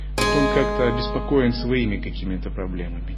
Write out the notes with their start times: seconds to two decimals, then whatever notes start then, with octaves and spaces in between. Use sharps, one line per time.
0.18 G#3 G#4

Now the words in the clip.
что он как-то обеспокоен своими какими-то проблемами.